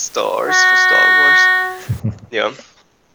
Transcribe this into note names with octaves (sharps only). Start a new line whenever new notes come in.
F#4